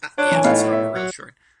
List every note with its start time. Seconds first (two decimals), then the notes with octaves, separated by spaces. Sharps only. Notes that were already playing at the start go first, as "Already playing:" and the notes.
0.18 D4 C#5
0.32 E3 G#5
0.44 A2 B3 D#4 F5
0.72 E5
0.95 F#3